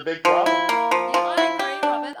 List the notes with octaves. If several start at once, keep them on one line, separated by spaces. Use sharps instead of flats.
F3
E4
A#3
F3
F3
E4
G4
D4